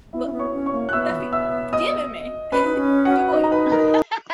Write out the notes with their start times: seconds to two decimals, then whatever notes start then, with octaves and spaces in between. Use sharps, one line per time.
0.13 B3 E4 E5
0.26 C#4
0.33 B3
0.39 C#5 C#6
0.54 C#4
0.66 C#5 C#6
0.73 A#3
0.89 F#6
0.93 B3 E5 E6
1.33 E5 E6
1.73 D#5 D#6
2.52 C#4 B4 B5
2.64 D#4
2.75 C#4
3.05 F#4 F#5
3.33 D#4 D#5
3.44 A#5
3.52 B4 B5
3.72 A#4 A#5